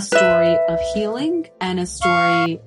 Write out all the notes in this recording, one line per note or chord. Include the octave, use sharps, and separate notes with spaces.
B4 E5
F5 C#6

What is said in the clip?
story of healing and a story